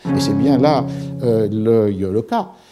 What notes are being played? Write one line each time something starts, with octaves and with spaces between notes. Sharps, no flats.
F2 C#3 C#4